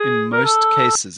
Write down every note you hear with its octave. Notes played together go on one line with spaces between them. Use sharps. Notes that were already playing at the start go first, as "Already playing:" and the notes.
Already playing: G#4
A#4
A4